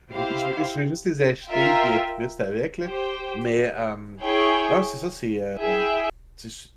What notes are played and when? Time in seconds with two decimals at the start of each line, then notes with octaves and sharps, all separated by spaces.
0.10 C4 E4 G4 C5 F5
1.47 F4 A#4 E5 G5
2.84 G4 C5 G5
4.21 E4 G#4 C#5 G5
5.58 E4 G#4 E5 G5